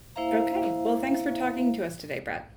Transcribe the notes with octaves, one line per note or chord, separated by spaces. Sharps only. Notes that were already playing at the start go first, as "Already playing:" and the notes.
A#3 E4 C5 E5 F5 A#5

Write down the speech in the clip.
Okay well thanks for talking to us today brett.